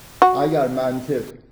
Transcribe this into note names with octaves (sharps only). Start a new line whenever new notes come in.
F#4